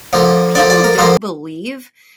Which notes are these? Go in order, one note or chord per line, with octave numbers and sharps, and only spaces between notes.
D3 F3 A#3
D3 F3 A#3 D5
D5
A#4
D3 F3 A#3 C5